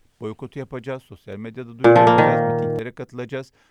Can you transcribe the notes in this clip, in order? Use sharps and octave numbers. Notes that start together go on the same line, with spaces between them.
A#2
F3
A#3
D#3